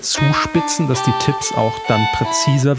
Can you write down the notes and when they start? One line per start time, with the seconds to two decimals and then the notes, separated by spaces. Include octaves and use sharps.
0.14 D#4
0.54 D4
0.93 G4 A5
1.40 A4
1.84 F#5 A5
2.24 E4 B5